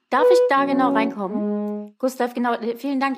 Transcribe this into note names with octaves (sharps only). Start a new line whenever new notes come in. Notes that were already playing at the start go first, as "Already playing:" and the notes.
B4
E2 B2 F#3 C#4
G#3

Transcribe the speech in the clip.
Darf ich da genau reinkommen? Gustav, genau, äh, vielen Dank.